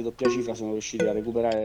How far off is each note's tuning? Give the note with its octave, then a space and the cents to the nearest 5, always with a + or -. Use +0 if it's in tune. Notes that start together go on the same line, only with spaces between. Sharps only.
B3 -45 F#4 -40
F3 +35 B4 -20